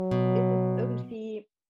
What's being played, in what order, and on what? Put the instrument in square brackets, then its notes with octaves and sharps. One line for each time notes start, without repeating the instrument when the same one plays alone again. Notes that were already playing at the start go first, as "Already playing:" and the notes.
Already playing: [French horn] F#3
[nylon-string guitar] B2